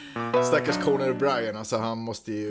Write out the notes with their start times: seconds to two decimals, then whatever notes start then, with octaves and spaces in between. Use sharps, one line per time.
0.16 A#2 D6
0.34 B2 B4 E5
0.68 F3 F#3 D4 D#4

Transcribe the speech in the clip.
Stackars Conan O'Brien, alltså han måste ju...